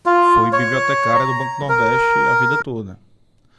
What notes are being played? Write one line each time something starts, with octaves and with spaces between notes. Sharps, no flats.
F4
C#5
A#5
A#4